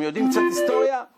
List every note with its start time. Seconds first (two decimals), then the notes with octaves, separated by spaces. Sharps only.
0.17 C4
0.33 F4
0.55 D5
0.70 A4